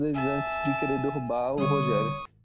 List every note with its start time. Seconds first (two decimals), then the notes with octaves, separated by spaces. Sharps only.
0.14 E5 G#5 A5
1.58 D3 G3 C#5 C#6 D#6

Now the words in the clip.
vezes antes de querer derrubar o Rogério.